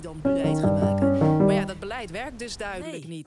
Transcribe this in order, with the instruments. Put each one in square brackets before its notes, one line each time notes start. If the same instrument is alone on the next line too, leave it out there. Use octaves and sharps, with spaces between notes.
[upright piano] C#4
D#3
G2
G2
C#4
D#3
G3